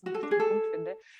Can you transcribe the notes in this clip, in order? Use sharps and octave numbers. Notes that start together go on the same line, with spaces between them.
F#4
A4
D4
G#4
A4